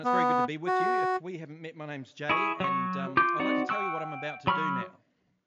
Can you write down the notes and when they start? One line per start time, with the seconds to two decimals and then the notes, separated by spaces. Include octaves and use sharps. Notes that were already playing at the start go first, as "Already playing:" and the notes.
0.04 B3
0.67 F#4
2.29 E4 G#4 C#6
2.60 F#3 C#6
3.17 F4 D6 G6
3.39 C4 D#4 F#4 D5 F#5
3.69 F#5 G5 C#6 E6 F#6
4.47 F#3 B5 C#6 F6